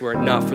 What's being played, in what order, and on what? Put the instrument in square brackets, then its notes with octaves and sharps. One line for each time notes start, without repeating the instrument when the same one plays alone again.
[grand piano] A#2 G3 C4 D#4 [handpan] D#3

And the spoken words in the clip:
were it not for